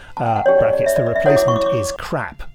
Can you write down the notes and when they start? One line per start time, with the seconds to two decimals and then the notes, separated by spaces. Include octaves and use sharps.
0.17 A5
0.26 G5
0.36 F#5
0.46 D4 G4 C#5 D5
0.59 D5
0.73 D5
0.86 E5
0.96 D5
1.06 D5
1.16 E5
1.26 E4 A4 C#5 F#5
1.36 D6
1.48 C#6
1.56 D6
1.66 D6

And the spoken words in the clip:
Uh, brackets, the replacement is crap.